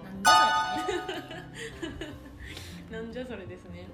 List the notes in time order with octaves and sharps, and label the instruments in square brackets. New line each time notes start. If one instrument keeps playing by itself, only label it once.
[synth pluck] F#5 A5 D#6 F#6